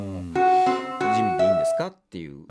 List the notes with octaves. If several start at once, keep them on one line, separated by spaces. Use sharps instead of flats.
F#4
C4
F#4
E5